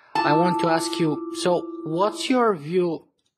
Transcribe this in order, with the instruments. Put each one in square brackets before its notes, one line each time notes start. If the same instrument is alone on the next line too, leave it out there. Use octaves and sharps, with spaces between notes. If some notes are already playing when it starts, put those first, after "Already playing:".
[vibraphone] E4 F4 D6 [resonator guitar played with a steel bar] A5